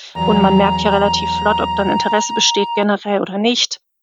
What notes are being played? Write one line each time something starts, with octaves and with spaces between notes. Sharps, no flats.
E2 F#3 A#5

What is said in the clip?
und man merkt ja relativ flott, ob dann Interesse besteht generell oder nicht.